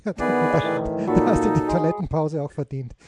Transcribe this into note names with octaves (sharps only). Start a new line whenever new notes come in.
D#3 B3 E4 G#4 B4 D5
A2 D#3 E3
A#2 F#3 D#4 A4 B5
G#3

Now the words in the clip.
ja, gut, also, da, da hast du die Toilettenpause auch verdient.